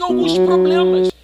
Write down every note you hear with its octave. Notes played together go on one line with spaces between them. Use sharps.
B2
E3
F#3
F#3